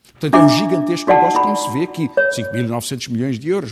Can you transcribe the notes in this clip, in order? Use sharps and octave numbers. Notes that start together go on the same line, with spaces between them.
D4 E4 E5 D6
D#4 F#4 D5 F#5 A5
E4 B5
C#5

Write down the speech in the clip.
Portanto, é um gigantesco negócio, como se vê aqui, 5.900 milhões de euros.